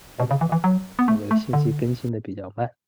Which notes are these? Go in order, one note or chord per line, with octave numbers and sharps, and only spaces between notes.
B2
C#3
E3
E3
F#3
B3
A3
A3
D3